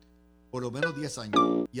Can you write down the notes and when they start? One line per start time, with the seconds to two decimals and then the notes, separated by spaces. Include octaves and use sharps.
0.83 B4
1.33 A#1 C#4 D6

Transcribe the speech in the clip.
Por lo menos 10 años. Y